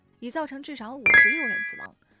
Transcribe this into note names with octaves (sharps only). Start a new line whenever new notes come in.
G#6 B6 C7 D7